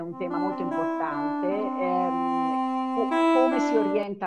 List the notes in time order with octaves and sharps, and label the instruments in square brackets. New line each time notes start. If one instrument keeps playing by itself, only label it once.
[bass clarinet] C4
D4
C4
E4
D4
C4
E4
D4